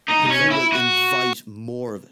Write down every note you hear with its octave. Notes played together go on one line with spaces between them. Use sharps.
D#4
D#4
C#4
E4
F#4